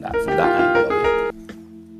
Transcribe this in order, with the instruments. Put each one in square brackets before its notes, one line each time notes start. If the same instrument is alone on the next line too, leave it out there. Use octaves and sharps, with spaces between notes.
[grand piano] A#4
G4
F4
F4
A#4
G#4
A#4